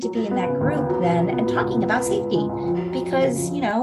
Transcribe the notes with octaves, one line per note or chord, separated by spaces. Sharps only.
F#3
F#3
B3
C#3
D#2
B3
F#3
B2
C#2
B3
B2
C#2
B3
B3
C#2
C#2
G#3
C#2
F2
F#3
F#3
F2
C#3
F2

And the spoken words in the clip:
to be in that group then and talking about safety because, you know,